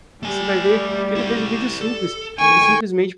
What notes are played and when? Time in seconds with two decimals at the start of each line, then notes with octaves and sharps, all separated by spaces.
0.23 G3 A3 G#5
1.16 E4 G4
1.81 A4
2.38 D#3 A3 G5 G#5 C#6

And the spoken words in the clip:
você vai ver que ele fez um vídeo simples. Ele simplesmente